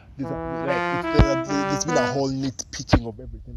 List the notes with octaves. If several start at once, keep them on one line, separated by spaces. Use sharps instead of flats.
E3
F3
E4
G3
B3